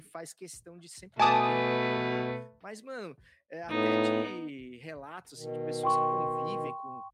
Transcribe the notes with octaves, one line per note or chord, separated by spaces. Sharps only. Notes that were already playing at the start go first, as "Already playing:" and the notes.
B2 A3 B4 G#5 A5 D6 D#6
A2 B3 D#4
B2 D#3
G5 C6 C#6